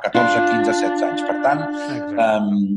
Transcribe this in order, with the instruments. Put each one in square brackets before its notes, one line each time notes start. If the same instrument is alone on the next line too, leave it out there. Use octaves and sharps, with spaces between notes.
[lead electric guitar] D4 [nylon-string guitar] F4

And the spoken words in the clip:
14, 15, 16 anys. Per tant, um,